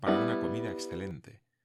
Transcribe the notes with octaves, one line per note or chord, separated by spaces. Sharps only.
G3 B3 E4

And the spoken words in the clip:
para una comida excelente,